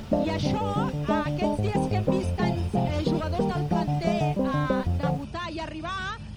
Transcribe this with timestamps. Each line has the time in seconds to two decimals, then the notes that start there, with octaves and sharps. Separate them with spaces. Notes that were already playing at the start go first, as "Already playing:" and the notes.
0.11 F3 G#3 D4
0.26 G2
0.43 D3 G3 C4
0.60 G2
0.76 D3 G3 C4
0.93 D3
1.08 G#3 D4
1.25 D3
1.42 G#3 D4
1.58 G#2
1.75 D#3 G3 C4
1.91 G#2
2.07 D#3 G3 C4
2.23 F2
2.39 C3 F3 G#3
2.56 F2
2.73 C3 F3 G#3
2.89 F2
3.06 D#3 G3 A#3
3.23 F2
3.38 D#3 G3 A#3
3.55 D3
3.71 F3 G#3
3.87 D3
4.04 F3 G#3
4.21 D3
4.36 G3 C4
4.54 D3
4.70 G3 C4
4.86 F2
5.03 D3 F3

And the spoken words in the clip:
I això, aquests dies que hem vist tants eh, jugadors del planter eh, debutar i arribar,